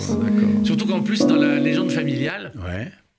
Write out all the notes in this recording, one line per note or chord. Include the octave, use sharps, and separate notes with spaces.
G#3 A#3
B3 D4 E4 C#5